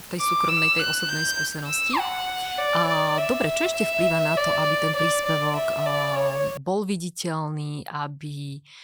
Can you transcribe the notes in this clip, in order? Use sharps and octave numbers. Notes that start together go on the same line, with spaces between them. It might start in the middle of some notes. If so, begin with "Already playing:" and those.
D6
E6
F#6
G6
E6
F#5
D5
D5
E5
E5
D5
D5
D5
E5
D5
C#5